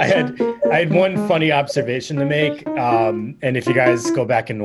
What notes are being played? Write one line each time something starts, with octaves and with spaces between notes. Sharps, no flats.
B3
A#3
A#3
G3
G#3
C#4
D4
D#4
F4
F4
F4
E4